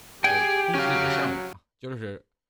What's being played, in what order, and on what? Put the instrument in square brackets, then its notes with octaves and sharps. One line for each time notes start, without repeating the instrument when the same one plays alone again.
[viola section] G4 [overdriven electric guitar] G#4 [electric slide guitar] G5
[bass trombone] F#3 [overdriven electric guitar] C#4 F5